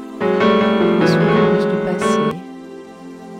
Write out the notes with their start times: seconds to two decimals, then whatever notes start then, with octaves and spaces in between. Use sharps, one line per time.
0.21 F#3 G#3
0.40 G3 A3
0.61 G3 A3
0.80 F3 G3
1.00 E3 F#3
1.20 G#3
1.28 A3
1.36 F#3 G#3
2.01 G3 A3